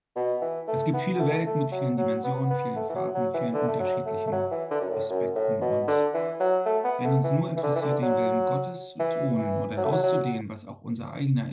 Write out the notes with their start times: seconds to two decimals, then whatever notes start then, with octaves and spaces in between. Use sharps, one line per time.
0.16 B2
0.41 E3
0.68 A3
0.94 B3
1.19 A3
1.46 A3
1.72 F#3
1.97 F#3
2.24 B3
2.50 B3
2.76 A3
2.89 E3
2.95 F#3
3.15 F#3
3.34 E3
3.53 D3
3.68 A3
3.80 F#3
4.06 A3
4.27 A3
4.32 F#3
4.51 E3
4.71 D3
4.81 F#2
4.90 A2
5.10 F#2
5.35 A2
5.61 B2
5.88 D3
6.14 E3
6.40 F#3
6.65 A3
6.84 B3
7.04 A3
7.24 E3
7.56 E3
7.63 D3
7.76 E3
7.82 D3
8.02 F#3
8.99 E3
9.38 E3
9.77 F#3
9.84 A3
9.92 F#3
10.03 F#3